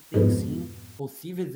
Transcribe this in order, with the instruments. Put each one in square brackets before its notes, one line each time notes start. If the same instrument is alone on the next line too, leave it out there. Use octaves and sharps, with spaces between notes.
[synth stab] F2 G#2 B2